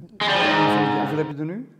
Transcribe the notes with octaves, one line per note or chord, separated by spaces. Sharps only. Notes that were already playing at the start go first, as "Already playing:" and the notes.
G#3
G3
F3
G#2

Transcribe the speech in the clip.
het einde van het jaar. Hoeveel heb je er nu?